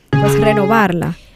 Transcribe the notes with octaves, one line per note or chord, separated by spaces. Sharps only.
C#3 G#4